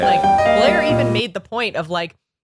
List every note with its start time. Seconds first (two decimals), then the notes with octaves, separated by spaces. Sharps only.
0.02 G3 G5
0.24 G3 G5
0.38 D#5
0.46 A#3 F5
0.68 G3 D#5
0.89 A#2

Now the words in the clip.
Like blair even made the point of like